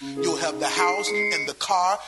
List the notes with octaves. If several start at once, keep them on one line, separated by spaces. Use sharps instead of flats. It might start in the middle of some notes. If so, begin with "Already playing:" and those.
Already playing: C#3
G#4
D#4
G#4 C7
G#3 C#7
C7
C#7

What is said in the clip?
You'll have the house and the car.